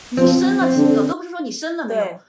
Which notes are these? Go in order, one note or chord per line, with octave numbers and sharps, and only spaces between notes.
F3 C4
C4
D3